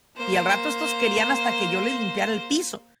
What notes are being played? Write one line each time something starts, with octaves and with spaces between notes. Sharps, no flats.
A#3 C5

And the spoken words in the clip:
Y al rato estos querían hasta que yo les limpiara el piso.